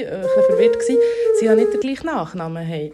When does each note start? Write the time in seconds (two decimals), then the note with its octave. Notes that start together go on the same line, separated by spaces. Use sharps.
0.23 C5
0.51 A4
0.56 A#4
0.90 A#4
1.23 A4
1.33 G#4
1.44 A4
1.57 G#4